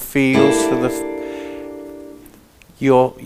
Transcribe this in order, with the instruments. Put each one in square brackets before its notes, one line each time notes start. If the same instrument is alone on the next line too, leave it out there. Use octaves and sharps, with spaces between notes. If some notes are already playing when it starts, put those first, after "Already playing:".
[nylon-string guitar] A#3 D4 E4 G4 A4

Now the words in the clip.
feels for the, your,